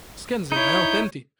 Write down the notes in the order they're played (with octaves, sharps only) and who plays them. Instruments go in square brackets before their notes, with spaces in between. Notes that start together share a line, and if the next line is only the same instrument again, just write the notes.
[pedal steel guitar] D#4 E4 [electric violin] C#5 G6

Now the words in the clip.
אז כן זה ייראה אותנטי.